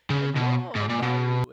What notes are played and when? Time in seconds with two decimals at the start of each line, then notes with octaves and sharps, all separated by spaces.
0.10 C#3
0.36 B2
0.76 G#2
0.90 A#2
1.02 B2